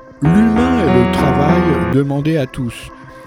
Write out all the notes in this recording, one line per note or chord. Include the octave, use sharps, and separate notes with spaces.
E2
E2
F#3
E2
F3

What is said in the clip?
L'humain est le travail demandé à tous,